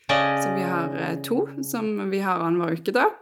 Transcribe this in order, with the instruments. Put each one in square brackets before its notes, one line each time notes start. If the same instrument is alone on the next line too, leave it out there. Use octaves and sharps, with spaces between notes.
[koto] C#3 C#4 D5 D#5 G#5 A5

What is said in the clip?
Så vi har eh, to som vi har annenhver uke, da,